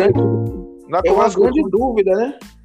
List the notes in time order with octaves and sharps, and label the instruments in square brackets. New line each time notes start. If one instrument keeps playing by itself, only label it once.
[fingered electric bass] A#2
[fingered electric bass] A2 [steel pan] C#4 F4 A#4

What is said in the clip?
É uma grande, na é conversa uma grande dúvida, né?